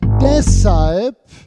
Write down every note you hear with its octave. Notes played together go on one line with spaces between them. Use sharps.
G#1
F#1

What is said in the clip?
deshalb